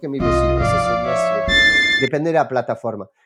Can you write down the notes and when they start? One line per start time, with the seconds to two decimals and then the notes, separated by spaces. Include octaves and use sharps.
0.20 C2 C4 F4 D#5
0.60 G#2 F3 D5 F5
1.05 C#5 E5
1.48 C#4 A6 C7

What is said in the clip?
que mi vecino. Eso no es cierto. Depende de la plataforma.